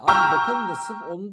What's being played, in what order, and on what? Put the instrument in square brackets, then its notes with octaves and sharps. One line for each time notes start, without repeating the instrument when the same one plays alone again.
[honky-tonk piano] G5 A#5 C#6 E6 F6 G6